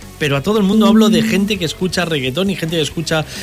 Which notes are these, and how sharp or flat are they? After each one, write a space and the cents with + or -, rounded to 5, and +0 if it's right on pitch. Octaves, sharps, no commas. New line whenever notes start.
A3 +10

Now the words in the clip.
Pero a todo el mundo hablo de gente que escucha reggaetón y gente que escucha